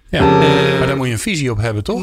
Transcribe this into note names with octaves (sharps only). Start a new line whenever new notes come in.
F2 C#3 G4 A#4 A5